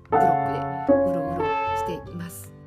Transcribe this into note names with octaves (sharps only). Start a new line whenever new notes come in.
C#3 A4 F5 F#5
C#4 F4
A4